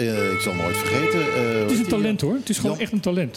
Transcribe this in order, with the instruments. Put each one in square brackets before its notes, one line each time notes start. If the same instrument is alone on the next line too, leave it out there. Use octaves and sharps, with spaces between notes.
[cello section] G#2 A4